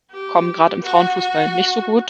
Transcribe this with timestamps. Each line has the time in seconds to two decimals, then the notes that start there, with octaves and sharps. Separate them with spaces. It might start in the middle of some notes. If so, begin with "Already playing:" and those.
0.11 G4
0.82 F#4
1.17 F#4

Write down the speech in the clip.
kommen gerade im Frauenfußball nicht so gut.